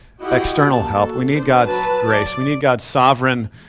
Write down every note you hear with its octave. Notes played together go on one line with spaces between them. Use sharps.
E4 F#4 G4 D#5 F#5
A#3 A5
F#4 A4
D4 C5
F#3 B4 A5
D5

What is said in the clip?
external help. We need God's grace. We need God's sovereign